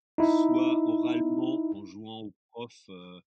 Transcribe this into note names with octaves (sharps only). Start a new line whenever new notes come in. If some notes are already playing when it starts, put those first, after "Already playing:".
D#4 E4